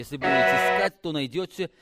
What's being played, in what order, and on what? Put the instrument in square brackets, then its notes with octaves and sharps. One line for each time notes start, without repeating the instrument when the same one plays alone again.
[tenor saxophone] F#3 [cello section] B4 E5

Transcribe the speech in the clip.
Если будете искать, то найдете.